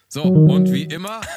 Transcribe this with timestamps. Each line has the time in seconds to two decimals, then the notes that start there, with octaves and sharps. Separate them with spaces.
0.24 F#3
0.35 D#3
0.46 F#3